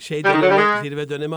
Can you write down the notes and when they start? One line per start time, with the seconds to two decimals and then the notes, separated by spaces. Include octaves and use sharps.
0.25 G3
0.33 D#3
0.42 F#3
0.50 G3
0.58 G#3